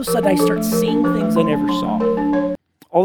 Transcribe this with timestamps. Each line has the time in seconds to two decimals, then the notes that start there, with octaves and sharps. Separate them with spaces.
0.07 F3 A#4
0.23 D4
0.39 F3 A4
0.56 A3
0.72 F3 A#4
0.88 D4
1.04 F3 B4
1.21 A3
1.36 F#3
1.53 D4
1.69 F#3
1.84 A3
2.00 F#3 A#4
2.17 D4
2.33 F#3 C#5